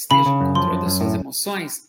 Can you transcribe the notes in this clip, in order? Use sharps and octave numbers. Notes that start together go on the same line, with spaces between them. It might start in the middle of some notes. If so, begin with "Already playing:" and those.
C#3 B5
C#3
F#2
F3 C6
F#2
F#2
A2